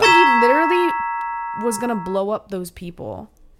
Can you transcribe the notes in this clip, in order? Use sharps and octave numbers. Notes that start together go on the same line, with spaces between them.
A#5 C#6 E6 G#6 B6 E7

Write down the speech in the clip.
but he literally was gonna blow up those people.